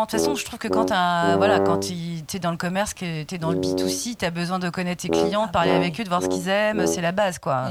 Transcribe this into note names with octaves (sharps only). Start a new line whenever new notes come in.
E2
F#2
G2
F#2
E2
F#2
F#2
E2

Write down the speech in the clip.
De toute façon, je trouve que quand voilà, quand tu es dans le commerce, que tu es dans le B2C, tu as besoin de connaître tes clients, Ah de parler bah avec eux, de voir ce qu'ils aiment. C'est la base, quoi.